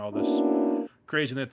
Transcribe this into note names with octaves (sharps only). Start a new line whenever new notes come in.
A#3 B3 C#4 D4 E4 F#4